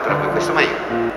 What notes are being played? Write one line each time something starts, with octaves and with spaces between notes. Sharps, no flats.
D3
F3
A#2